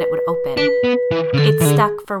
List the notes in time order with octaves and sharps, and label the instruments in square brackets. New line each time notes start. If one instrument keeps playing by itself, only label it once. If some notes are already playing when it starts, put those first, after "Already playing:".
Already playing: [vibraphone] B4
[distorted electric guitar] D4 [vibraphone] B4
[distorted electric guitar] B3
E3
C#3
[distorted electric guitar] D3 [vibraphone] A4
[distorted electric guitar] E3
[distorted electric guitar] D3 [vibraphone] G#4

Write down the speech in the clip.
it would open. It stuck for